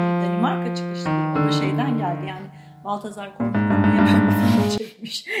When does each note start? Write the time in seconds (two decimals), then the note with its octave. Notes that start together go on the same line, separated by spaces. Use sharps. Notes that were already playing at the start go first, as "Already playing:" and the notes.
Already playing: F3
1.06 D#3
1.35 D3
1.64 D3
3.40 A#2
3.55 G#2
3.70 G2
3.84 G#2
3.99 G2
4.14 G#2
4.28 G#2
4.43 A#2
4.58 G#3